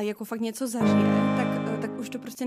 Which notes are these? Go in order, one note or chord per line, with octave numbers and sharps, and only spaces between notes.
G#2 D#3 G#3 C4 D#4 D5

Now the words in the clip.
jako fakt něco zažije, tak, uh, tak už to prostě